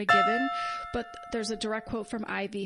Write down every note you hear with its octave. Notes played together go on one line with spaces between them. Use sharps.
F5 E6 A6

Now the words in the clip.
of given, but there's a direct quote from Ivy